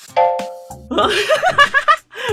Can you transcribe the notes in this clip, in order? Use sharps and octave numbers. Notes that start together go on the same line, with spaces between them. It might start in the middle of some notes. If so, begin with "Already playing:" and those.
C5 D5 F5 G5 A5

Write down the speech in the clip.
啊！啊！不要